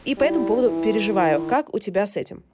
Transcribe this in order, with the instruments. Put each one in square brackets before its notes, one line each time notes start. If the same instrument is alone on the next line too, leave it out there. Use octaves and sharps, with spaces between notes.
[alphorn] G3 [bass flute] E4
[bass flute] D#4
[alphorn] E3 [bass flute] E4
[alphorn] D#3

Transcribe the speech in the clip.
И по этому поводу переживаю. Как у тебя с этим?